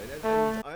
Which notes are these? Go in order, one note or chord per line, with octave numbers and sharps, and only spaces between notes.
A3